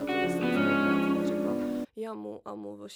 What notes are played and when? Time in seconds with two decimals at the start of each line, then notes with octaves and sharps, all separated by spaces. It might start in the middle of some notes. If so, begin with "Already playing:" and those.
Already playing: C#3 D4
0.09 F#4
0.23 F3
0.43 B3
0.54 G#2 C#4
0.85 F3
1.15 D4
1.47 B3